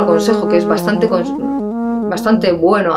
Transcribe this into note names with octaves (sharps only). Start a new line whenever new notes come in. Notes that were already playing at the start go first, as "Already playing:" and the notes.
Already playing: G#3
F3
F3
A#3
C#4
D#4
C#4
G#3
A#3
G#3
G#3
A#3
F3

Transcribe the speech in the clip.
aconsejo, que es bastante, bastante bueno